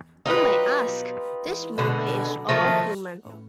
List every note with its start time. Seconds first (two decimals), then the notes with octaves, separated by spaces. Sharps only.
0.26 D#4 F4 G4 B4
1.78 B2 D3
2.49 D#3 F3 A3 A#3